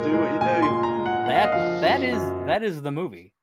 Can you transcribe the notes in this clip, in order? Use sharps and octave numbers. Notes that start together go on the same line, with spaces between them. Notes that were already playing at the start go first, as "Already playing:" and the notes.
Already playing: A#2 G#3 A#4
G#3
A#2 G#5
C6
A#2
A#5
G#3
F#5
A#3 F#5
F5
D#5
F3 F5
F#2
F#2